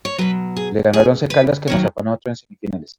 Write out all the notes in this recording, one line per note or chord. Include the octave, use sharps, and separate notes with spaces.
C#5
B2 F#3 B4
G#4
G#4
B4
D#3 F#3 C#5